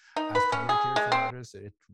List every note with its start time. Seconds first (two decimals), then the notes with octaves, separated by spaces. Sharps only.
0.16 D#4
0.35 B4
0.52 C#4
0.69 G#4
0.96 G#3
1.12 C4